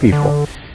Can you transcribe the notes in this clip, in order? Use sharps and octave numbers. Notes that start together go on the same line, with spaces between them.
D3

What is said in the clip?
people.